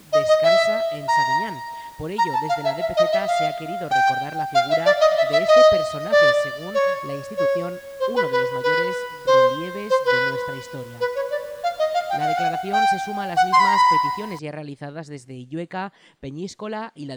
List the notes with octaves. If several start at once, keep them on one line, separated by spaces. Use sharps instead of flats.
D#5
D#5
E5
A#5
A#5
A5
F5
E5
E5
D#5
E5
F5
G5
F5
E5
D5
D#5
E5
E5
D#5
D5
C#5
C#5
C5
B4
B4
B4
C5
C5
B4
B4
C#5
D5
F5
D#5
F5
G5
F#5
F5
F#5
G5
F#5
C6
B5
A#5
B5